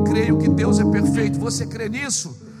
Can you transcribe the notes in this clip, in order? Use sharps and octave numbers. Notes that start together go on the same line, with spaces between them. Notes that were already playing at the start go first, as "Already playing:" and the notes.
Already playing: F#2 D#3 G#3
D#4
D#3
F#2
G#3
D#4
C#3